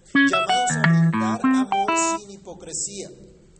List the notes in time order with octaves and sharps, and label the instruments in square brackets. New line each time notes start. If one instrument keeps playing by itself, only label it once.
[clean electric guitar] C#4
E5
F#5
D#2
E3
A2
C4
G5
E4